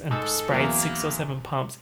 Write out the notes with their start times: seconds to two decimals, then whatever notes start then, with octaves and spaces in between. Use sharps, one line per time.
0.11 G#2 A4
0.51 E2 F#3 A#3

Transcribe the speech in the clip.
and sprayed six or seven pumps